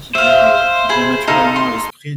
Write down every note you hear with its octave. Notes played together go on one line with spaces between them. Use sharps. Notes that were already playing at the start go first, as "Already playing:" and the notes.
C5 E5 F5
G#4 B5
D#4 A4 F5
C6